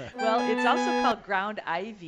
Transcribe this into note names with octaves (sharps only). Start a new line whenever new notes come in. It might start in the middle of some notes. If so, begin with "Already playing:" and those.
B3 G5
G#5
A5
G#5